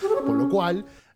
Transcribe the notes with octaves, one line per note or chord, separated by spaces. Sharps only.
G4
A4
C#5
C#4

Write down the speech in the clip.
Por lo cual,